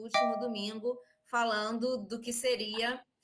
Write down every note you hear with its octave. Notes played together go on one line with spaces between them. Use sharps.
D#5 E5 G5 D6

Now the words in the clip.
último domingo, falando do que seria